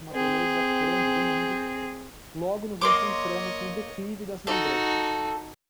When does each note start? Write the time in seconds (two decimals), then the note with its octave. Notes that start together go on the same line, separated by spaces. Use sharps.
0.12 C4 G#4
2.81 A#3 C#5 D#5 C6 D6
4.47 D#4 F#4 A4